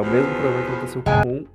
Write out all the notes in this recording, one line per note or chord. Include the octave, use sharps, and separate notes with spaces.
E2 B2 F3
F#1 C#2 A2 G#3 G5 G#5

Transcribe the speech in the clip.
o mesmo problema que aconteceu com